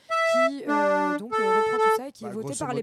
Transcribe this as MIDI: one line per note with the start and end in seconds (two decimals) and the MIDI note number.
0.11 0.46 76
0.68 1.16 62
1.32 1.76 69
1.78 1.95 69